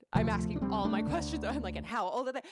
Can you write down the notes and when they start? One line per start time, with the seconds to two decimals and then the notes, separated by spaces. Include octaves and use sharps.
0.15 D2 C3 F3 A3
0.56 D4
0.61 G3 C4
0.85 A3 D4
1.07 D2 D3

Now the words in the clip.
I'm asking all my questions. I'm like, and how old are they?